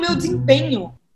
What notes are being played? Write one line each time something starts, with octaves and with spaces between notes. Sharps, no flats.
G3
F3
C4
B3
B2